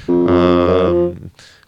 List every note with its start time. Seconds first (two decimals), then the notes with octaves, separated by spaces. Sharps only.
0.08 F2
0.28 F2
0.48 F2
0.68 F#2
0.87 F3